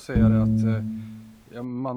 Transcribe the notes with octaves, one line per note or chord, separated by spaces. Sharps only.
A2